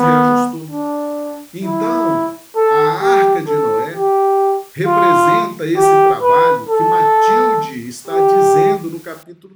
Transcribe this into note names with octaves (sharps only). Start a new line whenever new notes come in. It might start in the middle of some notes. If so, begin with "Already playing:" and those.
Already playing: B3
D4
E4
A4
G4
A4
G4
F4
G4
B4
A4
G4